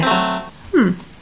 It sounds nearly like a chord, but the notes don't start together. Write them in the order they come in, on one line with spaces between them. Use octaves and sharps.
C4 A3 F#3